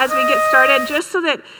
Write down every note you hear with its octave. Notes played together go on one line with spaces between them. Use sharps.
D#5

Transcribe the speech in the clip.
as we get started, just so that,